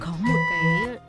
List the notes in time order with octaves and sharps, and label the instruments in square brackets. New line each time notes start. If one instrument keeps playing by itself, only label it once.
[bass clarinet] E3 [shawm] B5
[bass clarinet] E3